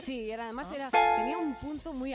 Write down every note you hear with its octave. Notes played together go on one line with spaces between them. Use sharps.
F4 A4 F5 G#5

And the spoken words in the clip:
Sí, era, además Ah. era tenía un punto muy.